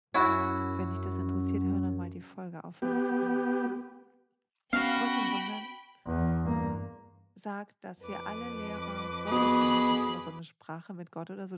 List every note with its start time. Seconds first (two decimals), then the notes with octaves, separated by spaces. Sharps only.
0.15 F#2 C#4 E4 F#4
2.82 B3 G4
4.73 B3 C#4 F#4 F5 G5 B5
6.06 E2
6.43 G2 A#3
7.99 F2 B4 D6
9.31 B2 G#4 B5